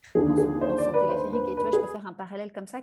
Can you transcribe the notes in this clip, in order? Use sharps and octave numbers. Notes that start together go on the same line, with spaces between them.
D#2 D3 F3 G#4
G#4
C5
D5
B4
C5
B4
B4
G#4